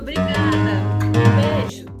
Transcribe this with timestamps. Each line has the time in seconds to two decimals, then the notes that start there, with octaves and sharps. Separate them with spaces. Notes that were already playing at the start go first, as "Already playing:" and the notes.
0.16 F#2
0.34 G#2
0.52 G#2
1.14 A#2
1.25 G#2
1.43 F#2